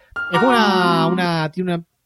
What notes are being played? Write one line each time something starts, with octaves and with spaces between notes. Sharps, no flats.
F6
F#4 A#5 D6
G#3 A3
C4